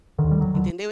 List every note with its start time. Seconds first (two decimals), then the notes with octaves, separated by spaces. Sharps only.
0.19 D3 D#3
0.24 D#2
0.31 G3
0.41 F#3
0.54 D3